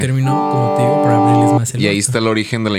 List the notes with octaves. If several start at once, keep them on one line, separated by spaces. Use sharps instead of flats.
D3 G3 D4 G4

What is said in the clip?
terminó, como te digo, por abrirles más el Y ahí está el origen de la